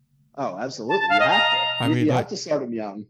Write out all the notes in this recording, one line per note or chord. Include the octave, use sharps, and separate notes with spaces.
A5
A5
F5
D#5
A#5